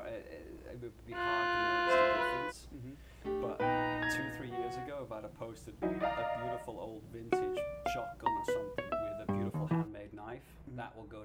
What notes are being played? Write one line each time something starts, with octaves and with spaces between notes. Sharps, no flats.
F4 F#6
C5 E5
B4
A3 D4 G4
A#2 B3 D#4 B4 G5 A#5
G#6
F#4
E3 F#3 D#4 E4
D5 D#5 F5 A#5
F#4
D5
F5
A#5
B4
C#5
E5
G2
D#2
E3